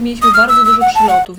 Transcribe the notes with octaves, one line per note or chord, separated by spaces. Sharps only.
D#6
F6
E6
E6
F#5
A5
F#5